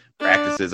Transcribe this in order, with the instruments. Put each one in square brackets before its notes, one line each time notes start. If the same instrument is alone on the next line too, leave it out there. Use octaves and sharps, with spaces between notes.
[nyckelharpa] D4